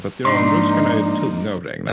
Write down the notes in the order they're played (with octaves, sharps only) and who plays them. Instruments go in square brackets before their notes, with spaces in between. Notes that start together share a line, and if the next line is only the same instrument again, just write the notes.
[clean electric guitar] G#2 C6 [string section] F3 A#3 D#4 [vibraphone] D4 D5 D#5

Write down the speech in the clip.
För att granruskarna är ju tunga av regn Ja.